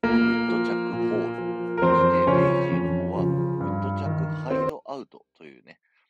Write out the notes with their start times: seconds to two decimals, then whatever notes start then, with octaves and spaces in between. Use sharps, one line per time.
0.03 A#2 A#3 A#4
0.49 F3
0.93 A#2
1.38 F3
1.77 A#4
1.82 F2 C4 C5
2.27 C#3 F3 C#4 C#5
2.71 F2
3.16 C#3 F3
3.60 G2
4.06 D#3
4.51 C4